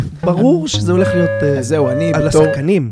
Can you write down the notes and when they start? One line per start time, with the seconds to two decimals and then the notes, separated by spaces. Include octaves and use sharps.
0.23 E3
0.74 G#2
0.95 C#5
1.79 D5
2.38 C#5